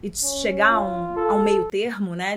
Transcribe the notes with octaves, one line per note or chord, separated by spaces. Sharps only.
C#4
F4
A4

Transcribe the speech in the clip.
E de chegar a um, a um meio termo, né?